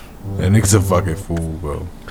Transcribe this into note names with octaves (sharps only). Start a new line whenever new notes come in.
G2
G2